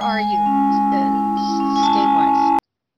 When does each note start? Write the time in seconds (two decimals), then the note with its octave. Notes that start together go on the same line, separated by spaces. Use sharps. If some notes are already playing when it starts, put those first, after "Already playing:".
0.01 G#3 G#5
0.23 G#3
0.46 C#4
0.70 E4
0.92 E4
1.15 C#4
1.37 E4
1.60 C#4
1.76 G#5
1.83 E4 A5
2.06 E4
2.29 C#4